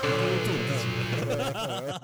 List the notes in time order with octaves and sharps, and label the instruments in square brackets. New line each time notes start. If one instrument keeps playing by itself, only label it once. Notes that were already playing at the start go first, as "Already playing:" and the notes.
[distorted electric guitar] B1 [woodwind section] A#2 [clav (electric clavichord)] D3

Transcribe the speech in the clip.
就是做你自己了。